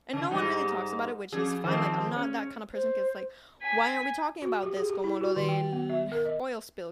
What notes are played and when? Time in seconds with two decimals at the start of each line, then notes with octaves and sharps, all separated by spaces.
0.13 C#3
0.31 G#2 G3 D#4
1.32 F2 G#4
1.64 D#3 F3 C4
2.16 C#4
2.74 C5
3.62 G#5 B6
4.42 F#4
4.63 G4
4.77 G#4
4.90 G4
5.04 E4
5.21 F#4
5.36 D#3
5.49 G5
5.73 B3
5.90 E5
6.12 A#4
6.25 D#5